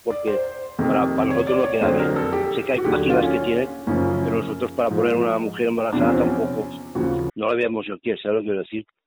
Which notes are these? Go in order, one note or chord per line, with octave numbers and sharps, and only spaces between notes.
D5
C5
F2 C3 D#3
C#5
D5
C#5
F2 D3 F#3 C5
A#4
A4
G4
F#4
D#2 D3 F#3 G4
F4
C#4
F#2 C#3 F3 C#4
G#2 F3
E2 C3 F3 D4
C#4
C4
C#4
D#2 C#3 F3 F#4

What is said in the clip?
porque para, para nosotros no queda bien. Sé que hay páginas que tienen, pero nosotros para poner una mujer embarazada tampoco, no le vemos el qué, ¿sabes lo que quiero decir?